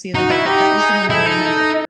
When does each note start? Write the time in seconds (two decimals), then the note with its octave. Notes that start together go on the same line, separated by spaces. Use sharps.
0.15 D#4 F#4
0.30 E4
0.46 D#4 G4
0.78 G#4
1.10 E4 A4
1.26 D#4